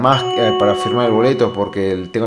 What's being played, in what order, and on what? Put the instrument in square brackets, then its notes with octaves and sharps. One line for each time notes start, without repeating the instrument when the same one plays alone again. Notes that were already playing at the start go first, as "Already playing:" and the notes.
[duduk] F#4 [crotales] F#7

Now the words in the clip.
más eh, para firmar el boleto porque tengo